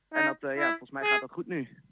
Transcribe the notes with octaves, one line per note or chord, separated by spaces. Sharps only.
D#4
E4
G#4